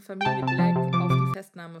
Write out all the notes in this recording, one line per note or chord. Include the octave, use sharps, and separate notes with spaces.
G5
C3 A5
C3
A5
F3
C3
F3 D6
C3 D6